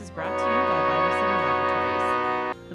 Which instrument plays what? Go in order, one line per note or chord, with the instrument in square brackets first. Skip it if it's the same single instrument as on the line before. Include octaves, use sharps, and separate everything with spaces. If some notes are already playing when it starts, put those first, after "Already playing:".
[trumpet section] B3 D#4 F#4 C#5